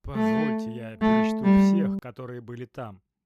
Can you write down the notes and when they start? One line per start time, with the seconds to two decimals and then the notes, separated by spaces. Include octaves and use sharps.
0.16 A3
1.02 A3
1.44 G3